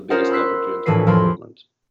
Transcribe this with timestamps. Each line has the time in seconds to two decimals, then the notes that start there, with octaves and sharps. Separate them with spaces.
0.10 C#4 F4 A#4 C5 D#5 F#5
0.30 B5 C6 E6 F#6 B6 C7
0.86 A#1 A2 E3 F#4 B4 C7
1.07 F2 F3 A#4 B5 C6